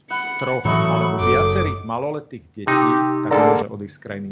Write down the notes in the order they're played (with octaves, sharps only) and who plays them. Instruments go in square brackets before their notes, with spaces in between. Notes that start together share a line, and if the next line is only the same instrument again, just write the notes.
[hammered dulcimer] F#5 [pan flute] B5 [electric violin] C#7
[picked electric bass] A2 E3 [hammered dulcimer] F#3 A3 D#5 [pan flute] B5 [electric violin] C#6
[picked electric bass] F#1 [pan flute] A4 [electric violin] D6
[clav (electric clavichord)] C3 D#4 [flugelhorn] G4
[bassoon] D3 [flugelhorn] A#3 [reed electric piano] G#4 A4 A#5